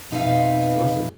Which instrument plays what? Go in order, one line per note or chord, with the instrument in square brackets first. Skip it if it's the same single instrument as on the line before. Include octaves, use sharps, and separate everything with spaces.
[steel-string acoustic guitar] F2 B2 D#4 B4 E5 F5